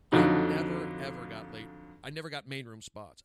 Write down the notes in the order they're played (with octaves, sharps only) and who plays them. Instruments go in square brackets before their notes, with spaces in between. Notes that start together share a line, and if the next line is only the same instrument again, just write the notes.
[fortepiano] F2 D3 F#3 D#4